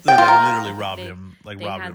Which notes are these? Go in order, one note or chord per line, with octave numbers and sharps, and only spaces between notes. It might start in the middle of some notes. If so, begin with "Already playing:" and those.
G5
F4
A#4